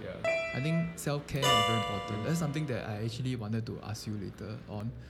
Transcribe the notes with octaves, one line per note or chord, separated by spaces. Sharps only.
E5 D7
B4 D5 F5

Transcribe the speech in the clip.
yeah I think self care is very important. That's something that I actually wanted to ask you later on,